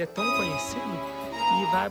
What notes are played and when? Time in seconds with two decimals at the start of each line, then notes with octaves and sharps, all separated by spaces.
0.17 C#4 E4 G#4 D#6
1.32 A#3 E4 G#4 A#5